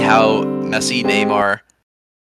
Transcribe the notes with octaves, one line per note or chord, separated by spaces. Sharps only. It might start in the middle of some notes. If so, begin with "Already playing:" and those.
Already playing: D3 G3 C4
G#3 C4 G4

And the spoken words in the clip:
how Messi, Neymar,